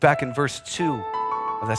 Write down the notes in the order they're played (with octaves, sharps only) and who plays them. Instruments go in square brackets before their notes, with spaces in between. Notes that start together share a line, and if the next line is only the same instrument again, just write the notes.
[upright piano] E5
[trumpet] A4 [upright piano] A5
[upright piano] B5
C#6
C#6